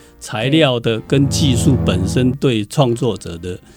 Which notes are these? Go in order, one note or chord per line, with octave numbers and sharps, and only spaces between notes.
E2 G#2